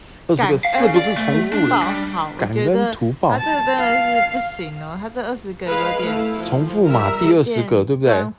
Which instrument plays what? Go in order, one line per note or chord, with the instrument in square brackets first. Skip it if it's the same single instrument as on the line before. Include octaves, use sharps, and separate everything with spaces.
[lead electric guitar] F5
C#3
D5
A3
D4
G3
[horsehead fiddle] A5
F5
[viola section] G#3 B4 F5
A3 E4
F3
G3 A#4 E5